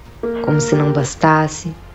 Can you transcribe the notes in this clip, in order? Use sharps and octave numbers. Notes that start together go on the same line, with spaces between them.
A#3
A#4
G4